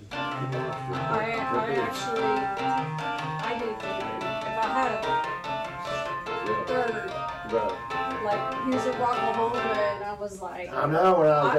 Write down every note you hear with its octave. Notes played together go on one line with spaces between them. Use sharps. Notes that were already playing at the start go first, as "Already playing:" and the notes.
A#3 D4 F4
C3
D#3 A3 C4
C3
D#3 A3 C4
D3
F3 C4
D3
F3 C4
G3
C4 G4 A#4
G3
C4 G4 A#4
D#3
A#3 D4
D#3
A#3 D4
A2
A3 D4
A2
A3 D4
A3
D#4 G4 A#4
A3
D#4 G4 A#4
F3
A3 D4
F3
A3 D4
F3
A#3 F4 A4
F3
A#3 F4 A4
F3
A#3 D#4
F3
A#3 D#4
A#2
F3 A3 C4
A#2
F3 A3 C4
F3
A3 D#4 G4
F3
A3 D#4 G4
A#2
A3 C4 G4
A#2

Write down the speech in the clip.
Yeah. Yes. Two monsters. I, They're- I, they're I actually, I didn't even. If I had a Yeah, third, right. like he was a Rocklahoma, and I was like, I know when I was I,